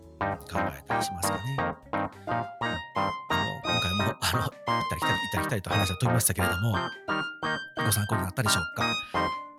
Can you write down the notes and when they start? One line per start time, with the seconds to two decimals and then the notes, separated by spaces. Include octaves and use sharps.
0.21 G2 G3 D#4
0.55 G2 F3 C4 D#4
0.89 A#2 G3 A#3 D#4 G5
1.23 G2 D#3 A#3 A#5
1.58 F2 D#3 A#3 D#4
1.93 G2 D#3 C4 D#4
2.27 A#2 F3 D#4 F5
2.61 A#2 A#3 D#4 A#5
2.95 G2 D#3 G3 C4 C6
3.30 C3 D#3 A#3 D#4 A#5
3.65 F2 F3 D#4 D#6
3.99 C3 G3 D#4
4.33 D#3 C4 D#4
4.67 A#2 A#3 D#4 C6
5.02 D#3 C4 D#4 A#5
5.37 D#3 G3 D#4
5.71 F2 D#3 A#3 D#4 D#6
6.05 F2 C3 F3 D#4
6.39 F2 F3 A#3 F6
6.74 C3 F3 C4 G6
7.08 D#3 G3 D#4 F6
7.43 D#3 A#3 D#4 G6
7.77 D#3 A#3 D#4 G6
8.12 C3 F3 D#4
8.46 C3 G3 D#4 F6
8.80 A#2 A#3 D#4 D#6
9.14 F2 D#3 G3 D#4 C6